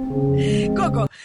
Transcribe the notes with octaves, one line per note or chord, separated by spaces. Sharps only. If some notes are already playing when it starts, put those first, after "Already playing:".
Already playing: C4
C#3
F2
G#3
C4
C#3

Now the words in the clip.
Coco.